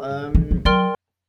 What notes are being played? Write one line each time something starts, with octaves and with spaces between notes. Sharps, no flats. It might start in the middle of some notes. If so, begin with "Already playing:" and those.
Already playing: G#4
E3
F3
F#3 A#4 D5 G5 C6 F6